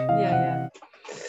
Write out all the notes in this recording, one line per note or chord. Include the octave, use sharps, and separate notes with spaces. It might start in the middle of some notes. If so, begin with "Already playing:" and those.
Already playing: C3 D#5
E3 F5
C3 F#5